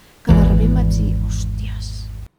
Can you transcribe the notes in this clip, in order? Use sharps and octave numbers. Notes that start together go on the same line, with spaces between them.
G#1 E2 E3